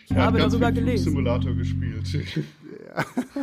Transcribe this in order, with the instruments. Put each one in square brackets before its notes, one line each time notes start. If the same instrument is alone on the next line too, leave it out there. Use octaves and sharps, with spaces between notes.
[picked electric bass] F#1 F#2 B3 C4